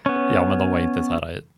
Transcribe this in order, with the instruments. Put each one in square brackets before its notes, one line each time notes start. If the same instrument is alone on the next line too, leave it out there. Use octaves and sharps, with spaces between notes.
[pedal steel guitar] B3 C#4